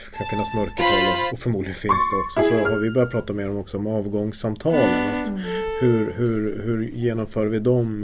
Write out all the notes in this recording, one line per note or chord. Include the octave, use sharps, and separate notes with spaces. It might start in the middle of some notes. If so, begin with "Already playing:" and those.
A5
F4 C5 B5
C6 C#6 A6
E4 G#4
F6
B3 D4
A4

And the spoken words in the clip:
kan finnas mörkertal och, och, förmodligen finns det också så har vi börjat prata mer om, också om avgångssamtalen. Att mm. hur, hur, hur genomför vi dem?